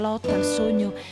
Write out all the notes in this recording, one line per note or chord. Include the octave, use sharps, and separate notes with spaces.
B3 D4